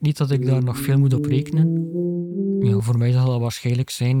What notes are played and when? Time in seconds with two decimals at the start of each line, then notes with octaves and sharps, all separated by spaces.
0.32 B2
0.72 C#3
1.12 D3
1.52 E3
1.93 F3
2.33 G3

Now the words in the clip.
niet dat ik daar nog veel moet op rekenen. Ja, voor mij zal dat waarschijnlijk zijn.